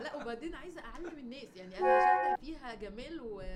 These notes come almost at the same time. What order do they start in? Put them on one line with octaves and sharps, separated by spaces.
F#4 G#5 C5